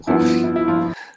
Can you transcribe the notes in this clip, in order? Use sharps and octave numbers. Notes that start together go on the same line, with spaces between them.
G2 F3 B3 E4
E4
E4
F3 F4